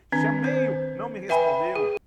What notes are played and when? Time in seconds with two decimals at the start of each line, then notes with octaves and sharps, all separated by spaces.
0.12 D#3 C4 D4
0.44 C5
1.29 B4 E5 G5 G#5 B5
1.76 G#4